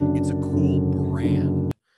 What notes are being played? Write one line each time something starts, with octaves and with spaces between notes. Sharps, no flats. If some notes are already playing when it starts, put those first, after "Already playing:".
Already playing: F#1 F#2 D3 F#3 D4
F#1 F#2 D3 F#3
F#1 F#2 D3 F#3